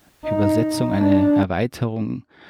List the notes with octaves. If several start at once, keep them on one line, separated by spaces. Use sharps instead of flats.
D#4
D4